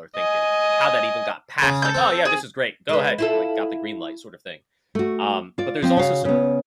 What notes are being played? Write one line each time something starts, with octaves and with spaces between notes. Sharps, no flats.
D#5 G#5
C#3
A4 G6
C4
G#4
G#3 B4
E4 F4 A4
A3 F#4
F4 D5
F3 C4
C#3 F#4 F5
C#3 B3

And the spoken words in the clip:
are thinking. How that even got past? Like, oh yeah, this is great. Go ahead. Like, got the green light, sort of thing. Um, but there's also some